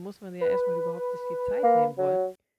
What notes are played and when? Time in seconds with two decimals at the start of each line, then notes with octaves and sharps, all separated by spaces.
0.41 B4
1.63 A#3
1.98 F#3